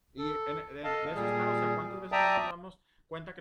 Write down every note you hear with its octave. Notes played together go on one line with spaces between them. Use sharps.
A4
A4 D#5 F5 A5
A#2 G3 G#4
D5 E5 G5 A5 A#5 D#6